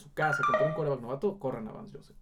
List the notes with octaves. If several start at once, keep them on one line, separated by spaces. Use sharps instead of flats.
F6
F6
D6
D#5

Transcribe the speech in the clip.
su casa contra un coreback novato, corren a Vance Joseph.